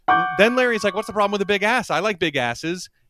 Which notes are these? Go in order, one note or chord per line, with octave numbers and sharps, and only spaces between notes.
F#5 C#6 D6 G6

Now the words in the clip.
then Larry's like, "What's the problem with a big ass? I like big asses."